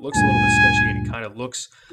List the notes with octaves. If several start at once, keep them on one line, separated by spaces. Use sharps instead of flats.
D2 G2 A#2 G#5